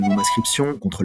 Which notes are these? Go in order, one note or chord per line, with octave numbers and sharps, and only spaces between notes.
F#5
E5
B5